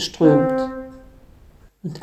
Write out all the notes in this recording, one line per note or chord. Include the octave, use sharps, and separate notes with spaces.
C4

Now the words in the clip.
strömt und